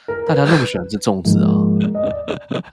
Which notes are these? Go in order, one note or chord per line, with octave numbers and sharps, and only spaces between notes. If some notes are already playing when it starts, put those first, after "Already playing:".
A#4
B4
G#2 F3 A#3
D#5
D5